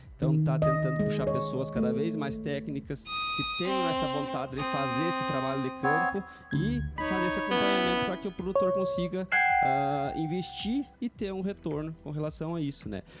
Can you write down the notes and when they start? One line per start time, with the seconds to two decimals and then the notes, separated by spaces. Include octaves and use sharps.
0.22 D#3
0.62 D#5
1.00 G#3
1.27 C#5
1.77 A3
3.08 D#6
3.68 C4
4.57 C4 D#6
5.83 B3 C4 C#5
6.51 D2 G#6
6.98 D#4 C#5 B5
7.51 B3 C#4 E4
8.56 C#5
9.32 F#5 G5 F#6 G#6 C7 E7